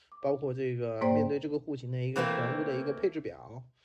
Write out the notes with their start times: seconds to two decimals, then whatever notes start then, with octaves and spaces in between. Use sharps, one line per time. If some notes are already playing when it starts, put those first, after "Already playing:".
0.12 D6
1.01 G#2 A#3 C5 D5 G5
2.16 E3 A3 A#3 C4